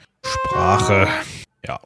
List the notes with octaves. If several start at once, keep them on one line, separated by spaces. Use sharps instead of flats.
C5
F#4
D#4